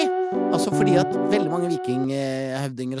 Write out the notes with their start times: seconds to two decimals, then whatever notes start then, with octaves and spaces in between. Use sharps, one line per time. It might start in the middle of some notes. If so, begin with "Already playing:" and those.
Already playing: F#4
0.32 G3 B3 D4
0.72 D3 F#4
1.11 G3 B3 D4